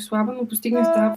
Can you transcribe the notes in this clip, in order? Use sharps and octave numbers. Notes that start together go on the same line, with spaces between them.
E4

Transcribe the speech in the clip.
слаба, но постигнах тази